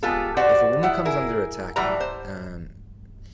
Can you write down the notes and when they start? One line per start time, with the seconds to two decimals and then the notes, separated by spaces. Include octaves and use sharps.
0.03 G#3 B3 F4 G4 A4
0.37 F#4 G4 C5 D5 F#5
0.83 D#3 E4 F#5
1.05 E4 G#4 A#4
1.76 A2 E3 F#3 G3 A#5
2.00 C5